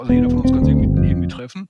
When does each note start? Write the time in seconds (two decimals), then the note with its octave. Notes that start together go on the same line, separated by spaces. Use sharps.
0.09 E1 B3
0.27 E1
0.44 E1 C4
0.62 D2
0.79 G1
0.97 F2